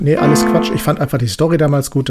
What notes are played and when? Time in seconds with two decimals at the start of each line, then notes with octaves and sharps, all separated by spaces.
0.17 F4
0.21 B3
0.24 A3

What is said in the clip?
Nee, alles Quatsch. Ich fand einfach die Story damals gut.